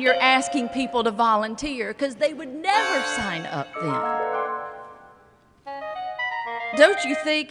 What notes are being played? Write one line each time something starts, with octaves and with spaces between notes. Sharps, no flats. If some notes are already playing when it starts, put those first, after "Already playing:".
C5 C#5 F5
D4 A4 C5 F5 F#5 C#6 G6 G#6
D4 A4 D#5 D6 E6 C#7
D#5 A#5 C6 E6 F6
A#3 F5 F#5 E6 G#6
A4 B4 D5
G5 C6 D6 F#6
C#4
D#5
F#5
B5
A#5
A#3
F5
D#5
G5
F5
D#5